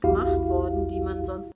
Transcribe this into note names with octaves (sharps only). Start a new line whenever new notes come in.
A#1 E2 E4 F#4 G4 F5